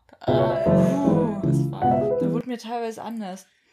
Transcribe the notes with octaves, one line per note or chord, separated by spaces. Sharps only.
C#2 B2 G#3 B3 E5
C#5
E5
F#1 F#2 E3 G#3
G#1 G#2 E3 G#3 B3
C#2 C#3 E3
C#2 B2 B3 F#5
E5
G#4
B4
E3 G#3 B3